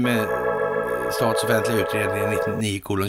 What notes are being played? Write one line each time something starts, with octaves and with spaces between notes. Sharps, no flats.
A4 B4 C#5 E5 G#5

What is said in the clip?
med statsoffentliga utredningen 99